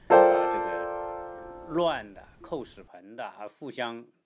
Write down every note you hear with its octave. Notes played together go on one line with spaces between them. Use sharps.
F4 A4 A#4 C5 D5 G5